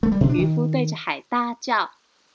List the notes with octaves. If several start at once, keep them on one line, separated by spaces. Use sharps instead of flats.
A3
G3
B2
D4
D#3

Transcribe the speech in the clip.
渔夫对着海大叫